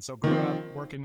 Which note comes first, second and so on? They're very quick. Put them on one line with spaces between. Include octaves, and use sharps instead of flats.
D#3 F3 C4